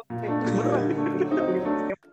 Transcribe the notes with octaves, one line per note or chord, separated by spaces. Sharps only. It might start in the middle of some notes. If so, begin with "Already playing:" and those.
A#2
A3 D4
A#2
G3 A#3 D#4
D3
A3 D4
F#3
C4 D#4
F#3
A3 D4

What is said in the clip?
Beneran.